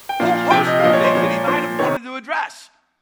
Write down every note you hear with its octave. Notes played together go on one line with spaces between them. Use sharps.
G5
A#2 F3 F5
C3 F3 G5
D#5
F5
A#2 F3 D#5
C#5
C5
A#2 F3 C#5
A#2 F3 C5
C3 D#3 C#5